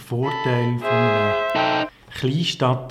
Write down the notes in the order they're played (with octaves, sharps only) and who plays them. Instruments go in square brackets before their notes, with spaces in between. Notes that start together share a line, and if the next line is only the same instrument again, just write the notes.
[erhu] A4 [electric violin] B5
[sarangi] G#4 [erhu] C5 [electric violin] E5
[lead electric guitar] D#4 A4 [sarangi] G5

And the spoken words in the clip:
Vorteil von einer Kleinstadt,